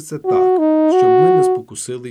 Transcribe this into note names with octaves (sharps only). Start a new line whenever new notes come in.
F#4
D#4
F#4